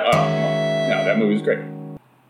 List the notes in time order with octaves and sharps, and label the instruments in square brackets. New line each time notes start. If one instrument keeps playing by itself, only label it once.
[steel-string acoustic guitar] D#3 G#3 C#4 F#4 [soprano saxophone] E5